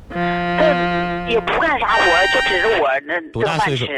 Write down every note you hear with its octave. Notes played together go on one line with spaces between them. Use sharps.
F3
G5 A#5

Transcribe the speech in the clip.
他也不干啥活，就指着我那多大岁数？